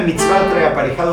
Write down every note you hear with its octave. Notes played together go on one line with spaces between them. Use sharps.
A3 G4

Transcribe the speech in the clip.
mitzvah trae aparejada